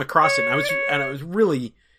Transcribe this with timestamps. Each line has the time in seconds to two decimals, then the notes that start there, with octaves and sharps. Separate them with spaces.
0.24 C#5
0.64 D5
0.69 C#5